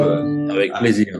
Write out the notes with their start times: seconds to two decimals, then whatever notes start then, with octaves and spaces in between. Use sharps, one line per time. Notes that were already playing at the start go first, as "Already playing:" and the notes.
Already playing: D3 D5
0.23 D3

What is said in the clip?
Euh, avec plaisir.